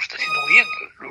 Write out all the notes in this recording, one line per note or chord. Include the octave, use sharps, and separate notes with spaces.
D#6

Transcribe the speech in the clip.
está haciendo muy bien. Lo